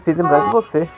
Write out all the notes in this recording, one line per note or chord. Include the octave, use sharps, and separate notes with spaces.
F#4
G#4